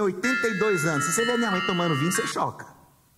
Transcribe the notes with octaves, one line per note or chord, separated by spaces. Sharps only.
F6 G#6 A6 B6 C7 E7
E6 A#6
A6 A#6 F#7
D6 E6 C7 F7
C#6 G6 G#6 A#6 C7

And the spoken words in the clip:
82 anos. Se você vê a minha mãe tomando vinho, você choca.